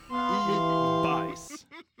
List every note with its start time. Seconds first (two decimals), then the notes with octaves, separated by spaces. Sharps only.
0.11 B3 F5 C6
0.45 E3 G4